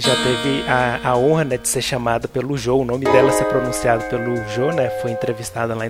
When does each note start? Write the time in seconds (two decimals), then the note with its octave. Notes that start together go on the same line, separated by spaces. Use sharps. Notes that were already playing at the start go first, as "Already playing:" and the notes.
0.04 A#3 D#4
3.05 D#4 G#4 C5 F#5 B5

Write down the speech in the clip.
já teve a, a honra né, de ser chamada pelo Jô, o nome dela ser pronunciado pelo Jô, né? Foi entrevistada lá em